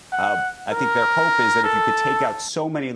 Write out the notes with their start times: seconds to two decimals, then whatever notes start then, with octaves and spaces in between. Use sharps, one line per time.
0.12 F#5
0.71 A#4
1.64 A4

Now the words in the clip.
Uh, I think their hope is that if you could take out so many of